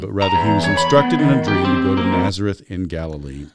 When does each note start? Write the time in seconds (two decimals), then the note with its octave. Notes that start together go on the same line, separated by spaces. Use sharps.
0.22 A#5
0.35 E2
0.64 C#5
0.77 B5
0.98 B3
1.19 D#3
1.48 G4
1.64 C4
1.97 A#3
2.12 F2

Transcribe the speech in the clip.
but rather he was instructed in a dream to go to Nazareth in Galilee.